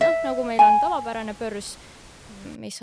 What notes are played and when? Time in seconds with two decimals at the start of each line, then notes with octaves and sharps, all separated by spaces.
0.01 E5
0.59 G#5